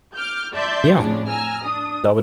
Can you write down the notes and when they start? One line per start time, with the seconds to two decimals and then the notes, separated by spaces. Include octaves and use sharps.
0.15 D6 F6 G6
0.54 D5 E5 A5 C6 D6 G6
0.95 F2 A2 C#3 F3 C#4 D4
1.27 G#5 A#5 E6 F6
1.63 D4 D#6